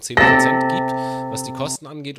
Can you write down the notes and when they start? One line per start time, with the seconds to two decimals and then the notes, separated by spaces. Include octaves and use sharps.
0.17 C3 A4 A#6